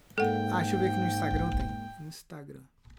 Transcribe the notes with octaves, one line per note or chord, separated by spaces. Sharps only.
G#2 G#3 A#3 A4 F#5 G5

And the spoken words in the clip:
Ah, deixa eu ver aqui no Instagram tem. Instagram.